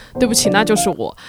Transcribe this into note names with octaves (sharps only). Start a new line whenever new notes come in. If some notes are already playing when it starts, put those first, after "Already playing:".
E2 C5
D3 F3 D5
F5